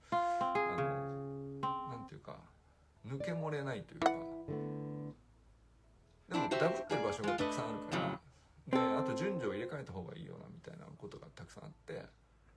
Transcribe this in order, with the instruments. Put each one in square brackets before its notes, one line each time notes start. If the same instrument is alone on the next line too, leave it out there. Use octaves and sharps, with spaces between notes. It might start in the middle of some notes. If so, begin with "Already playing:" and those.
[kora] F4
C4
G#4
C#3
C4
[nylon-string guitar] D5
[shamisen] E3 F#5 [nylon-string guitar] E4
[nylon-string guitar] D3 A3 B3
[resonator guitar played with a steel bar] C4 D4 E4
F#4 G4 C5 E5
A#3 G#4 D5
G#3 F4
A3 D4 B4 D#5
F2 A2 C#3 F#3
[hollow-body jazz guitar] C4 A4